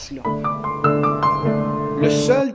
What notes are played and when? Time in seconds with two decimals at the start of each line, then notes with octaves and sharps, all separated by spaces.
0.25 D3 A3 D4 B5
0.44 D6
0.64 C6
0.84 D3 A3 D4 E6
1.03 D6
1.23 C6
1.42 D3 A3 D4
2.01 D3 A3 D4